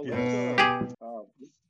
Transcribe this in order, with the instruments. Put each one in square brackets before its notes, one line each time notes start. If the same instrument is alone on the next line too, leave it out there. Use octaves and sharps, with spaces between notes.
[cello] B2
[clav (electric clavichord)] G4 G#4